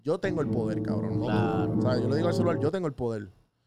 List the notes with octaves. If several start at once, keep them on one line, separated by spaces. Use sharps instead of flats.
B1
A2 E3 A3
B1
A2 E3 A3
B1
A2 E3 A3
B1
A2 E3 A3
A2
F#3 C#4 G4
A2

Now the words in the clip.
Yo tengo el poder, cabrón. No Claro. tú. O sea, yo le digo al celular, yo tengo el poder.